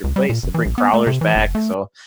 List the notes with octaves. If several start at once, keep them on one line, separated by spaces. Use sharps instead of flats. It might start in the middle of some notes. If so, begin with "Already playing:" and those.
C#2
G3
A#2
F1
E3
A#1
B3
A3
C3
E3
F1
A3